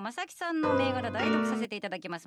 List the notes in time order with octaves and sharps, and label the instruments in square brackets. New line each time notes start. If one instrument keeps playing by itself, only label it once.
[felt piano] G2 B2 D4 [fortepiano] B4 C5 D#5
[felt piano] B2 [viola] A3 [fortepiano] F#4 [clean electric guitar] A#4 D5